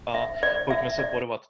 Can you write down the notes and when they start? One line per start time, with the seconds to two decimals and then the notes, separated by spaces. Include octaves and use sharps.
0.15 E5
0.43 D5
0.71 E5
0.99 D5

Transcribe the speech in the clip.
a pojďme se porovat.